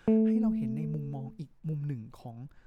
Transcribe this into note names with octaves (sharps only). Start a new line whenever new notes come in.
A3